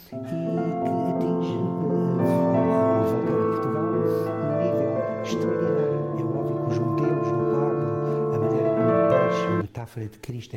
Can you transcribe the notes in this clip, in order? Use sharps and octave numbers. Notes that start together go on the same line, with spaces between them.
C3 E5
F3 A3
F5
C3 E5
F3 A3
C3
F3 A3
C3 D5
F3 A3 E5
A2
E3 A3
A2
E3 A3
A2 E5
D5
E3 A3
E5
A2 C5
C5
E3 A3
B4
D3 A4
F4
A3
E4
D3 F4
F4
A3 F4
E4
D3 F4
A3
D3
A3
A2 E5
E5
F3 A3 E5
D5
A2 C5
F3